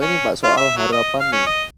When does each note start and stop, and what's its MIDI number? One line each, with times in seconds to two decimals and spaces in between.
0.01 0.27 61
0.43 0.55 65
0.57 0.74 76
0.77 0.92 54
0.92 1.13 75
1.20 1.32 77
1.32 1.46 61
1.46 1.63 75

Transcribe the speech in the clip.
ini Pak soal harapan nih